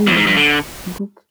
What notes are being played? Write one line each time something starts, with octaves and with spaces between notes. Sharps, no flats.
E2
G#2
G2
D3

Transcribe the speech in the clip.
lire, hein. Book